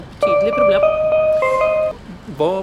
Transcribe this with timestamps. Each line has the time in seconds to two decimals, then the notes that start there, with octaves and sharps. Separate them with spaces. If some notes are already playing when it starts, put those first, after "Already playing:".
0.23 D5
0.53 D5
0.83 D#5
1.12 D#5
1.42 C5
1.61 D#5